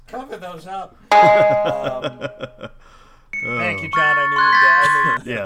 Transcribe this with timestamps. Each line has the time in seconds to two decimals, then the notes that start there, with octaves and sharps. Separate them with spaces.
1.11 G#3
3.33 C#7
3.93 C#6 F6 A6
4.36 C6 F#6 G#6
4.53 G6 A6 B6